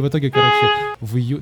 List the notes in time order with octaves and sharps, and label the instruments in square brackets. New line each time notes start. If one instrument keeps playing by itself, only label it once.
[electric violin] G#4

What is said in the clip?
в итоге, короче, в ию...